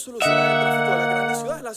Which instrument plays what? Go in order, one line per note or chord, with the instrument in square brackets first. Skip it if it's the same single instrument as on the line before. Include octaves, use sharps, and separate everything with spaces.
[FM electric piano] D3 D#5 [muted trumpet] A#3 [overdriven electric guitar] E5 [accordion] F#5